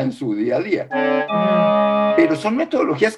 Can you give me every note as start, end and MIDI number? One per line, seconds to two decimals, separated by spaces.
0.92 1.21 50
0.92 1.20 60
0.92 1.20 73
1.29 2.49 49
1.29 2.10 56
1.29 2.49 75
1.29 2.10 80
1.29 2.10 86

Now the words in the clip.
en su día a día? Pero son metodologías